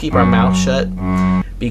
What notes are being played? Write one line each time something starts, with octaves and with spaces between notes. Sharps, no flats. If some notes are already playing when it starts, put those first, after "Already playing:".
F#2
F#2